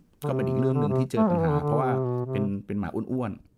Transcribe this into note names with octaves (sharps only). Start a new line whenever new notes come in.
D3
C3
D3
C3
A3
F3
E3
D3
D3
C3
B2
C3